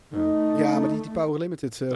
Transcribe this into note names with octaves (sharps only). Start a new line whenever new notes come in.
A3 D#4